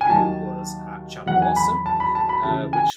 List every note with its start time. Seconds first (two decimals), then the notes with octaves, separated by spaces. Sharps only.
0.01 G#5
0.10 D#2 D#3 F#3 A5
1.26 E2 D#3 F#3 F#5
1.42 G#5
1.56 B5
1.70 B5
1.86 A5
2.00 B5
2.15 A5
2.29 B5
2.43 D#2 C#3 E3 A5
2.73 G#5